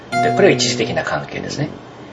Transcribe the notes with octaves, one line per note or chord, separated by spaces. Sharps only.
B2 F5
F#1